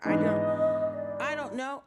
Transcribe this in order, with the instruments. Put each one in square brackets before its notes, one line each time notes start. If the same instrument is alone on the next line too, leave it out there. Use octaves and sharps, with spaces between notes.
[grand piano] G#2 E3 G#3 B3 D4 [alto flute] D#5
[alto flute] D5